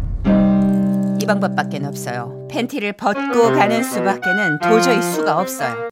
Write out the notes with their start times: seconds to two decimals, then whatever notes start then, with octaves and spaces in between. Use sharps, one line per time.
0.24 C3 G3 C4 D#4 G4
3.15 C#4
3.30 B3
3.43 C3
3.62 B2
3.76 C4
3.91 B2
4.23 F#5
4.61 F3
5.12 D#3
5.39 C4
5.59 A#3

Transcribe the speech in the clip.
이 방법밖에 없어요. 팬티를 벗고 가는 수밖에는 도저히 수가 없어요.